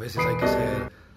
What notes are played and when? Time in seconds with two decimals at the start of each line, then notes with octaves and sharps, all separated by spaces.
0.17 E1 B4 B5 D#6 C7 D7
0.41 C2 B2 A4 D5 D#5 F#6